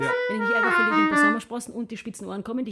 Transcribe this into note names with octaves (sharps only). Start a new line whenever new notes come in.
A#4
B4
A#4
F#4
F4
D#4
D4